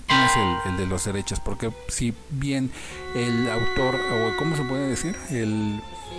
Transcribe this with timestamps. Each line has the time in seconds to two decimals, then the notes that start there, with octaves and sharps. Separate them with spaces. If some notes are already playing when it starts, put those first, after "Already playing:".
0.10 A#4 G5 B5 C6
2.96 F#4 B6